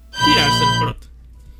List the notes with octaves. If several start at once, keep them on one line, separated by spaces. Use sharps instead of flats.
A#1 B5 G6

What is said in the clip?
tirarse el prota.